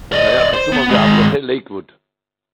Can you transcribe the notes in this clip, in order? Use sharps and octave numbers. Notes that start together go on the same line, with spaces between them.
D5 D#5
C5
B3
D#3 G#3